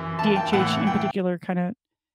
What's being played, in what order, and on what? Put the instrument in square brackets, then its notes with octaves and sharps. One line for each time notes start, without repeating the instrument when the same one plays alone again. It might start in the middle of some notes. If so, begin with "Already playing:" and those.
Already playing: [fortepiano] F#2 E3
A5
G5
A2 E3 F#5
G5